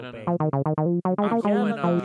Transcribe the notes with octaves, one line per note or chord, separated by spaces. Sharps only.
F3
D#3
C#3
D#3
D#3
F3
F#3
G#3
A#3
G#3
F3